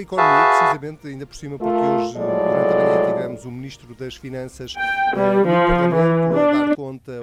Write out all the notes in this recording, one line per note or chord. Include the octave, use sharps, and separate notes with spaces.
F#4 G#4 B4 E5 F5 A5
A3 F4 A#4
A2 F3 F#3 G#3 A4 D5
G5
G3
F3
E3
D4